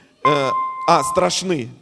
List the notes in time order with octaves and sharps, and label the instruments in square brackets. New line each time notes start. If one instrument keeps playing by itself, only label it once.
[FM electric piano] C6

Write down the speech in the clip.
э, а, страшны.